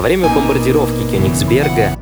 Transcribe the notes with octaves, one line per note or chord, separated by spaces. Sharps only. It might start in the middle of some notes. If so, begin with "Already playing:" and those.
B2 A#3 D#4 G#5
C#3 E3 B3
F#5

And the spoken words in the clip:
время бомбардировки Кёнигсберга